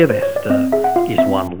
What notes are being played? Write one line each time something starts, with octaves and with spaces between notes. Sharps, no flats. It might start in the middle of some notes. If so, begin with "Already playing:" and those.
C5
C#5
D5
C4 D#5
G#4 E5
F#5
F4 F5
C4 E5